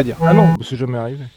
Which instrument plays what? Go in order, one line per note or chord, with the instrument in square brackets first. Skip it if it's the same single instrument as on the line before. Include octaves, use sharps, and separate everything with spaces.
[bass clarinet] E3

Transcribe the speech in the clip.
veux dire. Ah non, c'est jamais arrivé.